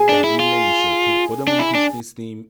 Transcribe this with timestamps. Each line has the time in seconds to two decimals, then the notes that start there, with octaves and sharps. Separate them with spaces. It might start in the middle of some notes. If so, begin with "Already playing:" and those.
Already playing: G#4 G#5
0.09 D4
0.24 E4
0.39 F4
1.47 D4
1.59 E4
1.75 D4